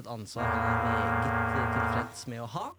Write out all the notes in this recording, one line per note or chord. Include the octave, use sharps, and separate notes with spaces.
E2 A2 A#3